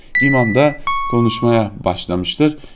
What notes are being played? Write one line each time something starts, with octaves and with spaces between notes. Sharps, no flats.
B6
C#6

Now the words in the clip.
İmam da konuşmaya başlamıştır.